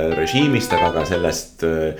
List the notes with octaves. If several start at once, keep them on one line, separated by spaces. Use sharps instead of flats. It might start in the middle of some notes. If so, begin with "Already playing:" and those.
G4
B3
A4
C5
B4
C5
B4